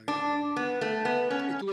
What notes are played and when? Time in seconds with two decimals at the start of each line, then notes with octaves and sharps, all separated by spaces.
0.08 D4
0.56 B3
0.81 A3
1.05 B3
1.30 C#4